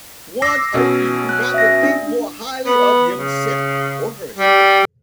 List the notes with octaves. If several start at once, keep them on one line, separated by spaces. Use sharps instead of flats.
D6 E6 A#6 C7
B2 C#4
F#6
E5 A#6
D4
B3
C#3
G3